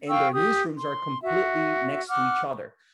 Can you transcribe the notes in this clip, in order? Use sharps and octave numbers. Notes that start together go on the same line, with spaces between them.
F5 G5 C#6 E6
G4 D#6
C6
F#4 E5
F#5 D6 F6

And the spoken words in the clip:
and their newsrooms are completely next to each other.